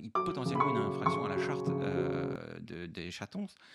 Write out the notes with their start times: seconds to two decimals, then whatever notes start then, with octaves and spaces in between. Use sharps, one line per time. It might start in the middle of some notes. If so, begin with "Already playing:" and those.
0.15 F#3 D6
0.46 C#3
0.55 B5
0.60 C#6
0.76 F#3
1.06 C#3 C#6
1.36 F#3
1.67 C#3
1.96 F#3